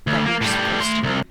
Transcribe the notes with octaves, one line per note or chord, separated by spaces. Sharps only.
D2
A#3
A2 G3
A3 C6
C2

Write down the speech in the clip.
that you're supposed to, re-